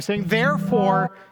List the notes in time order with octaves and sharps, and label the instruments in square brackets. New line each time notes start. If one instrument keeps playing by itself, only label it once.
[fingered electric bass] E3
G3
[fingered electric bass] E3 [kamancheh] B3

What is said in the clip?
saying, Therefore,